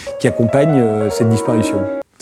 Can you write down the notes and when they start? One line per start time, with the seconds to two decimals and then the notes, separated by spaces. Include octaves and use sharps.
0.07 C#5
0.28 D#5
0.49 E5
0.62 E5
0.69 F#5
0.90 E5
1.01 C#5
1.10 A#4
1.21 F#4
1.31 E4
1.45 D#4
1.59 C#4
1.73 C#4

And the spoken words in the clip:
qui accompagne euh, cette disparition